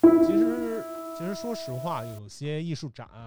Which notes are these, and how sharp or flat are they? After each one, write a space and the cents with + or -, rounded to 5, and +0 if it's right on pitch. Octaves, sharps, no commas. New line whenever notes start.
E4 -15